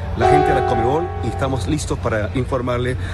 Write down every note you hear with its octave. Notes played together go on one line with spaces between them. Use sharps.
F#4 G#4 E5 F#5 G5